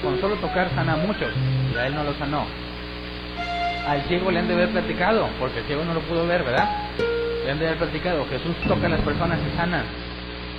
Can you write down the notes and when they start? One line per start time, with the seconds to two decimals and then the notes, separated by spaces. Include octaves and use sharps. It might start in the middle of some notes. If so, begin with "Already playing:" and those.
0.03 F#4
0.24 C6
0.47 F#5
0.71 C3
0.94 D#5
1.14 G6
1.35 C3
1.75 F#6
1.93 F#5
3.37 F5
4.09 A3
6.57 G#5
6.99 A#4
8.62 E1 D2 G#2 D3 E7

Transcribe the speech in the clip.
con solo tocar sana a muchos y a él no lo sanó. Al ciego le han de haber platicado, porque el ciego no lo pudo ver, ¿verdad? Han de haber platicado, Jesús toca a las personas y sana.